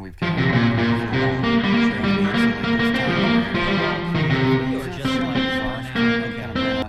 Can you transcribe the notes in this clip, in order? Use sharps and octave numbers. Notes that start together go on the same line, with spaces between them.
F3
C3
A#2
A#2
C3
A#3
G3
A#3
G3
A#3
A#3
A#3
C4
F3
G3
A#3
F3
G3
F3
D#3
C3
C4
C4
A#3
C4